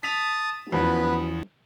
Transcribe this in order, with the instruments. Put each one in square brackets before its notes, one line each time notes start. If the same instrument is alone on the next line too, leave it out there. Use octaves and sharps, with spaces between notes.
[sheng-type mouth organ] A5 D#6 [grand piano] B6 F7
[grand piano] E2 F3 [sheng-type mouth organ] B3 B4